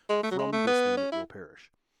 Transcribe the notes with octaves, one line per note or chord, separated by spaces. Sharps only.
G#3
A3
F#3
G#3
A3
B3
C#4
E4